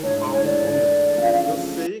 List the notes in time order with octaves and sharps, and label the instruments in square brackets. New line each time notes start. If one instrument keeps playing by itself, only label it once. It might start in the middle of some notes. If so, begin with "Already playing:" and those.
[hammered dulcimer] G#2 E3 A3 D4 [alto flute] C#5
[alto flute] C#5
D5
[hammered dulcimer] G#2 E3 A3 D4
C#3 F3 A3